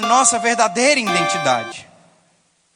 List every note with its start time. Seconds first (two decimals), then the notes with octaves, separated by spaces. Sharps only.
0.03 F5 D6
1.07 F4 D5 G5 D6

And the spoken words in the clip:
nossa verdadeira identidade.